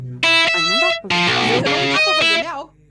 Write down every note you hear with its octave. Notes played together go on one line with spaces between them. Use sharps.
E4
E5
F3
B1
C#3
D#5
E4